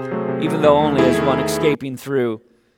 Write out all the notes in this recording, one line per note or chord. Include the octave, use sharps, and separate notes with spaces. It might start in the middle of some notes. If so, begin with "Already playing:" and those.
Already playing: C3 G#4 C5
F#3 A3
C3
F#3 A3
E2
D#3 A3
E2 E4 G#4
D#3 A3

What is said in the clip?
even though only as one escaping through